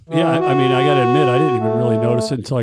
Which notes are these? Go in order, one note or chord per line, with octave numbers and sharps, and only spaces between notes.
E3
F#4
A3